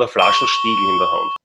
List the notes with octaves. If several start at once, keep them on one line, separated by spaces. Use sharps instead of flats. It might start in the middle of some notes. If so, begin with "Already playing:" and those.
C#6 G7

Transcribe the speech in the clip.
eine Flasche Stiegel in der Hand.